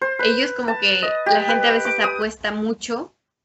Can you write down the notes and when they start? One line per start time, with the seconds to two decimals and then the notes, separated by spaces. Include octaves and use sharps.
0.01 C5
0.19 B4
0.68 A5
1.02 D#5
1.26 G4
1.49 B4
1.85 D6
2.04 D#6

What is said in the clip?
ellos como que la gente a veces apuesta mucho